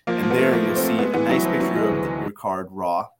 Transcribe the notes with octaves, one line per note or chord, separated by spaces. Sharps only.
F3 A#3
F3
B3
A3
F3 A#3
F3
C4
A3
G#3 B3
E3 B3
F#3 E4
F3 C4
F#3 E4
E3 G#3
D2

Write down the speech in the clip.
And there you'll see a nice picture of the, your card raw.